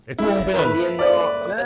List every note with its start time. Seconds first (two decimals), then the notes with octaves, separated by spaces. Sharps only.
0.18 E4
0.59 B4
0.99 D5